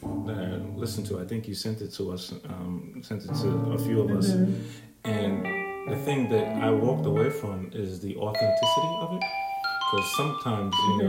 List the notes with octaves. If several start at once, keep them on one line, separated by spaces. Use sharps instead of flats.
G1 A2 D4
A#2 D3 A3 C#4 D4 F4
A3
F#2
G4
C#3
G#5
A2
C#4
D#2
A4
E5
B5
G5
F6
C6
D#7
D6
B5